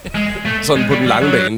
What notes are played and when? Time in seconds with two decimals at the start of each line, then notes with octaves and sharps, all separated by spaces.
0.15 G#3
0.45 A3
0.76 G#3
0.92 G3
1.06 G3
1.22 F#3